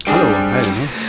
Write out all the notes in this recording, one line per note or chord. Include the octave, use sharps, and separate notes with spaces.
G3 C4 D4 G4 G#4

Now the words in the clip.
Hallo, hi. Ne?